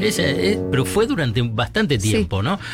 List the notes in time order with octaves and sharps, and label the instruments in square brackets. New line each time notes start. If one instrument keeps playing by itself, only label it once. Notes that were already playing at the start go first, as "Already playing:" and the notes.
Already playing: [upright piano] B2 A3 C#4 G4
[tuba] F#2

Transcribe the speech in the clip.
Eh, pero fue durante bastante tiempo, ¿no?